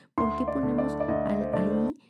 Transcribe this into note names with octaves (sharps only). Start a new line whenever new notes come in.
D2 C6
D5
D3 A3
D5
D5
D2 D#5
C5
D3 A3 D5
C5